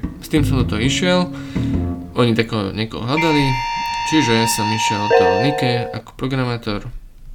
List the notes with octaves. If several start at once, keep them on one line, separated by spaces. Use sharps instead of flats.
E4
G#1
E2
C#3
D#1
F2
A5 A#5 C7 D7
A#4 C5 F#5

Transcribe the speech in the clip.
s tým som do toho išiel. Oni takého niekoho hľadali, čiže som išiel do Nike ako programátor